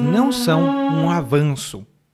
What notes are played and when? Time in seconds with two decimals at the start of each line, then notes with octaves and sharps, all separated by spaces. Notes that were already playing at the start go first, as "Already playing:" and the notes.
Already playing: B3
0.51 C#4